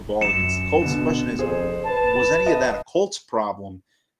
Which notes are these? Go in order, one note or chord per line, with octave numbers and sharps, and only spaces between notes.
F#2 C#7 E7
B2 D3
F2 G#4 C5
B4 A5
D#5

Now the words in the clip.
ball against the Colts. The question is, was any of that a Colts problem?